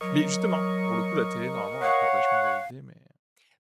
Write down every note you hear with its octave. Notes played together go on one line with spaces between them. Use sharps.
F#3 A#4 D#5 C#6
C#5 F5 F#5